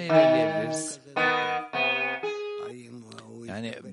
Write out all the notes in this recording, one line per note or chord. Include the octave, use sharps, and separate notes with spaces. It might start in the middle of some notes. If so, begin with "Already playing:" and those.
D#3
D#3 B3
C3 B3
G#4